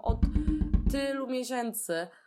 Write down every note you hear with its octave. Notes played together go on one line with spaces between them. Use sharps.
C4
C#4
D4
D#4
D4
C#4
D4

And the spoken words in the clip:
Od tylu miesięcy